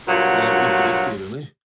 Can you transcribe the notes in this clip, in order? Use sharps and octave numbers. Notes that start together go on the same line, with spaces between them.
G2 A#2 F#3 F4 F#4